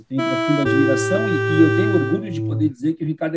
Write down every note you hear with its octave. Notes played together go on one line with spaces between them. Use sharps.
E4
A2 G4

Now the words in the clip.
Eu tenho profunda admiração e, e, eu tenho orgulho de poder dizer que o Ricardo